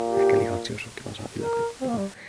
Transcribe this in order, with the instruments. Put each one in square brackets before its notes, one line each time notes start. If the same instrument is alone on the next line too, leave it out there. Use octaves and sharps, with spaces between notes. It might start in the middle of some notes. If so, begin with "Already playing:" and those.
Already playing: [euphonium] A#2
[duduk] G4
A#4
C4
A#3
G3